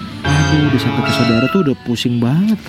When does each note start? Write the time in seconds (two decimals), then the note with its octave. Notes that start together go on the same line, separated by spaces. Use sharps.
0.25 F2 C#3 G6
0.63 A2
1.03 E5 E6 F6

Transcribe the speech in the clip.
Aduh, udah sampai ke saudara tuh udah pusing banget.